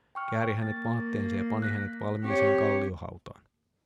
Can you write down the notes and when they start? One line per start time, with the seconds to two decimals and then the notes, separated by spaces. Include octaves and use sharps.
0.15 G5 C#6 F6
0.62 A#3 A6
1.62 F#6 A#6 B6
2.24 C4 G4 C#5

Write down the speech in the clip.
kääri hänet vaatteensa ja pani hänet valmiiseen kalliohautaan.